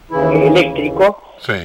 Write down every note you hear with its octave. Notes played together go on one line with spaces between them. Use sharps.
D#2 C#3 E3 E4
D#2 C#3 E3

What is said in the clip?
eh, eléctrico Sí.